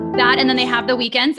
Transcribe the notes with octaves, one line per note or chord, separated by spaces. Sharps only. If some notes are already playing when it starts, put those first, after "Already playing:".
Already playing: F2 E3 A3
G4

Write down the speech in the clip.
that and then they have the weekends.